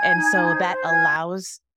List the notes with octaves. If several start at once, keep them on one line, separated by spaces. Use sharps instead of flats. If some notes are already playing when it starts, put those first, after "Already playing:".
Already playing: G#5 G#6
D#4
D#4
C5
C5
F4 G#5 G#6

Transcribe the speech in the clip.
And so that allows